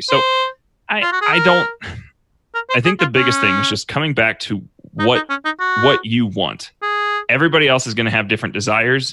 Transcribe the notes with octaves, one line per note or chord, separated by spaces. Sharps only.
C5
F4
F#4
G#4
A#4
A#4
C5
G#4
F4
C#4
D#4
D#4
C#4
D#4
F#4
G#4